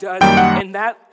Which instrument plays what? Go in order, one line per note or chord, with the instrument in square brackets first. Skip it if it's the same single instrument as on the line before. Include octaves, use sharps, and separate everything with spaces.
[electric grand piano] F#2 D#3 G3 A#3 G5
F#5